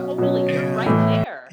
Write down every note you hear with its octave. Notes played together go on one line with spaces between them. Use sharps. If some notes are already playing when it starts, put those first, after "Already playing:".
Already playing: B2 F#3 C#4
B2 F#3 C#4
A2 E3 A3